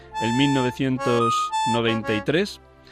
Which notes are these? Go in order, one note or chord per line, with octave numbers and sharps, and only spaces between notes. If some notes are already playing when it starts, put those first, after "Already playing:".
A5
C#4
D#6
A5
C#4
C#4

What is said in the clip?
en 1993